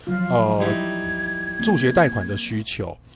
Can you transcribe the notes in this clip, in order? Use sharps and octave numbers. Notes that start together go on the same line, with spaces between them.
F3 F#3 F4 F5
E3 G3 D#4 E4 G#6
A#3 C4